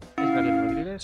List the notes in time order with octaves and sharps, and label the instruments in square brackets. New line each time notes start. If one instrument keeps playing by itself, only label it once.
[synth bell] C#4 [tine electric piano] E4 [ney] F5